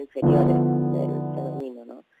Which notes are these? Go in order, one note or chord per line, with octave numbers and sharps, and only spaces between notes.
D3 F3 B3 E4